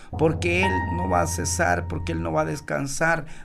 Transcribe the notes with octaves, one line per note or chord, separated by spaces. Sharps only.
F2 G#2 B2
A#5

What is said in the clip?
Porque Él no va a cesar, porque Él no va a descansar